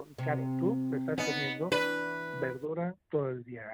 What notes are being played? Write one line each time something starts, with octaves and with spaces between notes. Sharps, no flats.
C3
B3 C#4 D#4
E3 D4 B4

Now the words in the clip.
claro, tú estás comiendo verdura todo el día.